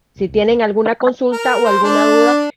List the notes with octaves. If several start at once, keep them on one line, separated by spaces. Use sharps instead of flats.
A#4
C5
D4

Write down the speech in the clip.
Si tienen alguna consulta o alguna duda,